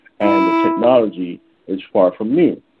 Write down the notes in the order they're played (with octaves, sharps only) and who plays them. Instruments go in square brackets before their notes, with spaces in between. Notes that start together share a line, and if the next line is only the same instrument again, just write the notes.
[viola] E4